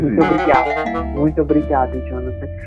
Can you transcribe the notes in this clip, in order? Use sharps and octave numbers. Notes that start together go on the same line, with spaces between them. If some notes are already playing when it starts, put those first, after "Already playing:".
F#3 F#5 G#5
F3
F#3 F5 G5
F3
E3 F#5 G#5
D3
E5 F#5
D#3
D#5 F5
E3